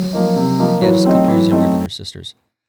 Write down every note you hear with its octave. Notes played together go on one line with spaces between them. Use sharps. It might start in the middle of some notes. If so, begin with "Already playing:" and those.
Already playing: F#3
F3 A#3 D#4
C3
F3 A#3 D#4
E3 F#3
A3 C4 D#4
E3
A3 C4 D#4